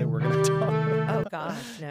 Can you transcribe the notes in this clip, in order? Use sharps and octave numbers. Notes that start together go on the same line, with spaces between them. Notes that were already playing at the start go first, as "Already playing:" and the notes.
Already playing: C3 D#3
D#3 G3 G4
D#3 A3 A4